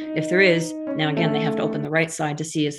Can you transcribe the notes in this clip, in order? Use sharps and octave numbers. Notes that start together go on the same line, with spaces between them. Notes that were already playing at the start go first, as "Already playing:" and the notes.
Already playing: D#4
C#4
A3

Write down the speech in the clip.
If there is now again they have to open the right side to see is